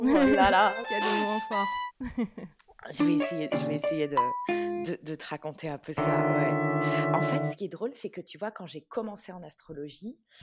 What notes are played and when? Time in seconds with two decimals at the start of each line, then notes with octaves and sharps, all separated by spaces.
0.20 C5
0.87 A5
1.51 B5
3.00 D4
3.20 C#5 D5 E5
3.52 D#2 A#2 C#3 D5
3.84 D5
4.17 B5
4.49 G#2 F4
5.98 D3 D#3 C#4 F4 E5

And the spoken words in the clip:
Oh là là. Est-ce qu'il y a des moments forts Je vais essayer, je vais essayer de, de, de, te raconter un peu ça. Ouais. En fait, ce qui est drôle, c'est que tu vois, quand j'ai commencé en astrologie,